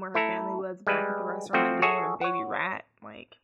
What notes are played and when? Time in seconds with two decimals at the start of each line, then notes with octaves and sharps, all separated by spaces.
0.14 A3 E4 A4 A#5
0.87 G3 G#3 B4
1.53 F3 A3 C4 F#4
1.82 F#4 G#4 A4 C#5 E5 G#5
2.21 C#5 F#5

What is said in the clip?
where her family was back at the restaurant dealing with a baby rat. Like,